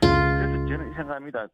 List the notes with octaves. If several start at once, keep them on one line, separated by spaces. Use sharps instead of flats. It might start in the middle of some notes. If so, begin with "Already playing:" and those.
C#2 F4